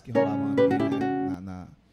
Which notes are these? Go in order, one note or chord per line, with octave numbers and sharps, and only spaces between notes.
C#3 G3 C#4 A#4 C#5
G4 B4
F#4
E4 G4
G4
F#4